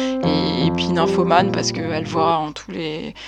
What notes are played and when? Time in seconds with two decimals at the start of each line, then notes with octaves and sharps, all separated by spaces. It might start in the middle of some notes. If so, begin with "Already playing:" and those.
Already playing: C4
0.23 F2
0.61 F2
1.00 G3
1.38 A#2
1.76 G2
2.14 G3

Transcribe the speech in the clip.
et, puis nymphomane parce qu'elle voit en tous les,